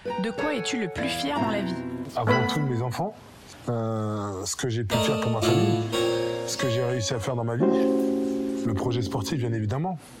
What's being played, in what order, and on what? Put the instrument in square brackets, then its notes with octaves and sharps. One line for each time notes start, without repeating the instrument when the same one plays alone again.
[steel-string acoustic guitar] B4 G5 A#5
A4 C#5 F#5 G#5
E2 E4 D5 F5
F2 B2 C4 E4 A#5
[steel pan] A3 B3 B4 B5
[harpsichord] A3 A4 A#4 D5 D#5
A2 E4 F4 D5 F#5
A#2 C4 A#4 C#5
C#4
[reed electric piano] A3 C#4 E4 F#4 G4 C5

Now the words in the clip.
De quoi es-tu le plus fier dans la vie? Avant tout, mes enfants, euh, ce que j'ai pu faire pour ma famille, ce que j'ai réussi à faire dans ma vie, le projet sportif, bien évidemment.